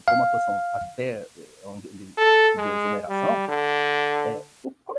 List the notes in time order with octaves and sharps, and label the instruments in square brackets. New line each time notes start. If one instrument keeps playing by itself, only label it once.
[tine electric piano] F5
[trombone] A4
G#3
G3
D3